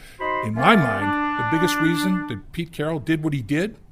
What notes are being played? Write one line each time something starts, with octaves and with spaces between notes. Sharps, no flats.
D#4 F#4 C5 B5 C6
A#3 B3 C#4 F4 D5 E5
D4